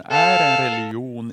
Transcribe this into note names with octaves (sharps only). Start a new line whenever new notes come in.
A4 F5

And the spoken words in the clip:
är en religion